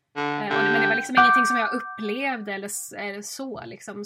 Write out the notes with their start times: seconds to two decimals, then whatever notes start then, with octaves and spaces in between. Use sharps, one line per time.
0.16 D3
0.50 D3 G4 G5
1.17 F#5 D6 G6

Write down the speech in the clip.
Eh, och det, men det var liksom ingenting som jag upplevde eller, eller så. Liksom.